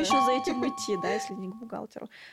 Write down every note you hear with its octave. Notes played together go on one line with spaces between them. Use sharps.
G5 C#6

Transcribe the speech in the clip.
еще за этим идти, да, если не к бухгалтеру?